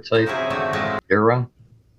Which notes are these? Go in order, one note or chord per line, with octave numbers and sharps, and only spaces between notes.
D#4 C5
C3 F3 F#3 E4 G#4
D3 D#3 A3 C4 F#4 C5
A2 F3 G#3 C4 E4 F4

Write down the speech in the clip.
type era